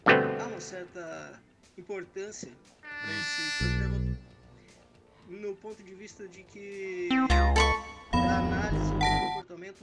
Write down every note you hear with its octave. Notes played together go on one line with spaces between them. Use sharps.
G2 B2 D3 A3 B3 C4
D4
B1
C4
C#2 F4 A#5
A4 B5 C#6
D1 F2 B3 F5 B5
G1 D#3
F#5 A5 A#6